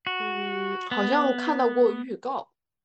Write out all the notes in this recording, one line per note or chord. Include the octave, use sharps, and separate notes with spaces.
F#4
B3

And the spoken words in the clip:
嗯，好像看到过预告。